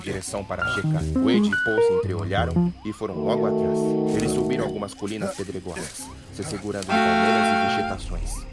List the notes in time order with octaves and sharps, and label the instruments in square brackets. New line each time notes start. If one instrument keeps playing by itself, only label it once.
[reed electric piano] F6
D#3
D#2
C4
G#3
F#6
A#4
G2
E2
F3
[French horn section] D#3 A3 F#4
[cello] A3 F#4 [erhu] F5 [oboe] G5